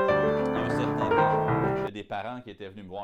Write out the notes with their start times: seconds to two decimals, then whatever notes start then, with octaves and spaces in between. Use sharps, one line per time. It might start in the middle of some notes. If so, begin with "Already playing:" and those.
Already playing: G3 C5
0.08 D2 D5
0.23 A3
0.39 C4
0.56 A#1
0.70 D3
0.86 A3
1.01 G1
1.11 A#4
1.17 D#3 C5
1.32 A3
1.48 C2
1.63 G3